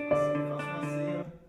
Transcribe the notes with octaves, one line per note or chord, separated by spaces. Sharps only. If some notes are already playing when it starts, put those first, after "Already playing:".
Already playing: D4
D3 D5
D3
D4
D3
F3